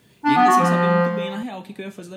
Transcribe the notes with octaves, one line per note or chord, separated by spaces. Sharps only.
D4
B3
F#4
F3